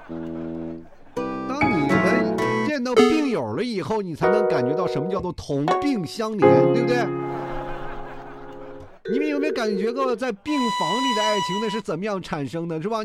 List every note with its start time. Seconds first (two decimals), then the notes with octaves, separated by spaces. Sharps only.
0.09 E2
1.17 C2 G4 B4
1.61 B1 A2 G#4 G#5 C#7
1.89 B1 E3 F#3 A3 F4 C#5 E5
2.38 B2 A3 B5 C#6
2.97 B3 G#4 A4
4.23 F#4 A#4 B4 D#5 F#5
5.68 F#4 C#5
6.42 C#3 F3 C4 G#4
9.05 F#4 G4 A4 A#4
10.51 B5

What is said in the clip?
当你们见到病友了以后，你才能感觉到什么叫做同病相怜，对不对？你们有没有感觉过在病房里的爱情那是怎么样产生的，是吧？